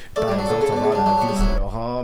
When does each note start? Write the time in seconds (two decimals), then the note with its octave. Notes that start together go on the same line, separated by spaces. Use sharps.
0.16 A3 D5
0.28 G3 D4
0.39 F#3
0.47 D3 A4
0.61 C#3 A3
0.73 B2 D5
0.84 C#3
0.92 G3 D4
1.06 F#3 G4
1.18 F#3 B3
1.29 G3
1.36 F#3 E4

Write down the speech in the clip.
par exemple, tu vas voir la ville Saint-Laurent.